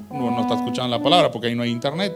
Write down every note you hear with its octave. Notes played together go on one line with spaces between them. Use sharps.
B3
D4